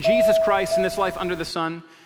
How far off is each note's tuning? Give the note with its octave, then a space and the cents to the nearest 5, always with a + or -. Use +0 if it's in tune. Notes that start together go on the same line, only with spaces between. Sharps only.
E5 -20
E5 +5